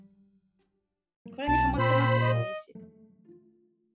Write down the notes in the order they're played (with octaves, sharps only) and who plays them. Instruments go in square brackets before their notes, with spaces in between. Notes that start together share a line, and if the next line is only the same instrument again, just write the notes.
[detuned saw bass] B1 [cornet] A5
[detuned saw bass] A#2 [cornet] C4 [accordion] C5 B5
[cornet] D#5